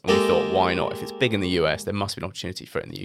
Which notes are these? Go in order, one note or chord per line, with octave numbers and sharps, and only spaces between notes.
G#3 A#3 G4 A4